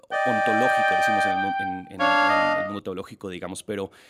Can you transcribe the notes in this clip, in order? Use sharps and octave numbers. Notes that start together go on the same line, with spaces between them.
D5 D#5 G5
D4 C#5 F5
D#5